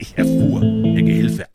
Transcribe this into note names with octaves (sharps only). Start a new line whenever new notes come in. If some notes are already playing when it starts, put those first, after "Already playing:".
E3 A3 C4
A2 A3
A2 A3
E3 A3
E3